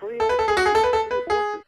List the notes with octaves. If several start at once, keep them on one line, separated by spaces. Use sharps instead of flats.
A4
B4
A4
G#4
F#4
G#4
A4
B4
A4
B4
G#4